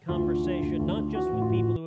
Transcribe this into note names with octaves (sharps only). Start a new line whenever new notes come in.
D2 F4
D3
D3
D2
D2
D3
E3 F#4
A1
F4
A2